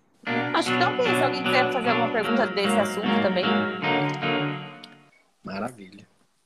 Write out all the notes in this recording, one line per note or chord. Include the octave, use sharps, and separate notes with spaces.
B2 A#3 D4
B2 F#3 D4
B2 F#3 D4
B2 F#3 D4
B2 F#3 D4
G#2 F#3 A#3
G#2 F#3 A#3
G#2 F#3 A#3
G#2 F#3 A#3
D3 F#3 A#3 D#4
D3 F#3 A#3 D#4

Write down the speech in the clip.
Acho que tá ok. Se alguém quiser fazer alguma pergunta desse assunto também. Maravilha.